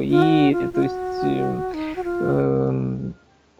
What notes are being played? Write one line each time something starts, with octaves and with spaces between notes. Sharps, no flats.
F4
F#4
F4
F4
F#4
D#4
F#4
F4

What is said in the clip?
и то есть э, Эм,